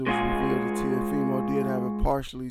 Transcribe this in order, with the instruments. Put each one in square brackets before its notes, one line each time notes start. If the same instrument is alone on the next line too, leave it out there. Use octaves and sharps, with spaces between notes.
[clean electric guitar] G#3 C#4 F4 F#4 G#4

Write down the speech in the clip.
it was revealed that Teofimo did have a partially